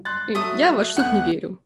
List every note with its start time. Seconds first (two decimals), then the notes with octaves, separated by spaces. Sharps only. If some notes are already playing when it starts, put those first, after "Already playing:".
0.05 C6 F#6 A6
0.35 F#3 A3 A4 E5 D#6
0.97 D#1 B3 F#5 F#6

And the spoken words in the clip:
я в ваш суд не верю.